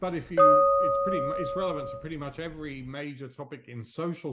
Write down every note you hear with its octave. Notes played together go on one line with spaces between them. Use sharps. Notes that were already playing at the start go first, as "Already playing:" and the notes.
C#5 D#6